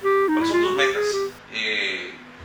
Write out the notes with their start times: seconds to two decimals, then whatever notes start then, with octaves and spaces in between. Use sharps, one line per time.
0.04 G4
0.28 D#4
0.41 E4
0.53 F4
0.65 F#4
0.77 G4
0.95 G#4
1.13 G4